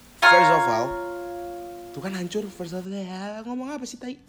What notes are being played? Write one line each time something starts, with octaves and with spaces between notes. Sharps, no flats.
F4 C#5 A#5 F6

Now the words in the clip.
First of all Tuh kan hancur. First of all ya, Ngomong apa sih tai?